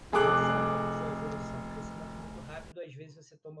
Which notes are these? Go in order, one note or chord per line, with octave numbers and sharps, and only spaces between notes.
F1 G#4 A4 D6 F#6 F#7